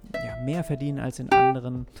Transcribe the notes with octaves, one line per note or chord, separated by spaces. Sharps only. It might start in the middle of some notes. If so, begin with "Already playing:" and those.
E5
G4